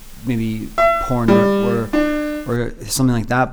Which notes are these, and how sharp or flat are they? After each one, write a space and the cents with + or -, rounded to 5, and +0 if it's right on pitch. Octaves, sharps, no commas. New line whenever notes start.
E5 +35
G3 +25
D4 +30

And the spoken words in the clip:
maybe porn or, or or something like that.